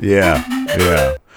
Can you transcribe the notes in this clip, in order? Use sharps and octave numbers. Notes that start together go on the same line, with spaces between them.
E4
B3
C4
D5
A4
C5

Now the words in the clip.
Yeah, yeah.